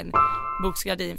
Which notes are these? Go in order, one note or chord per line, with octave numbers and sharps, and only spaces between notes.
C6 D6 E6